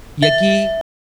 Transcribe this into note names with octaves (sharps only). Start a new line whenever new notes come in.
E5